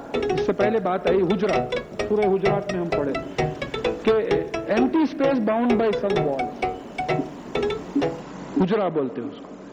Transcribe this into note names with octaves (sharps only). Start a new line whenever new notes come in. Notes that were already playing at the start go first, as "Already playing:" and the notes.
E2 A4
G#4
F#4
G#4
B2 F#3
E2 A4
A4
D#5
B2 F#3 E5
B4
C#5
G#2 D#5
F#5
D#3 F#3 E5
D#5
G#2 E5
E5
D#3 F#3 D#5
C#5
A4
A2 B4
A4
E3 G#4
E4
A2 F#4
E3
F#2 G#4
B4
G#4
D#3 F#3 A4
F#5
F#2 F#5
F#5
D#3 F#3 E5
E2 A4
G#4
A4
C#3 E3